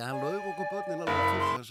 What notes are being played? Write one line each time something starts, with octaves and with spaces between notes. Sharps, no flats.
D5 G#5
F#1 B5
C6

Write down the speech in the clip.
að hann laug okkur börnin alveg full þess